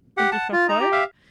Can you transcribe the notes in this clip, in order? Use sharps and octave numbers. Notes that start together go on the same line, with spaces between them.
G4 F#5
F#5 A5
F4
D#4 A#5
G4
E5 F5